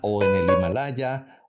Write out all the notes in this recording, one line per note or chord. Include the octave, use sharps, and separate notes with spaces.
B4
C#5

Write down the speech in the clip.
o en el Himalaya